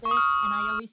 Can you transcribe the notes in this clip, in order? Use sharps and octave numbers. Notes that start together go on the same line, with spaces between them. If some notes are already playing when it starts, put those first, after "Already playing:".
C#6
D#6
F6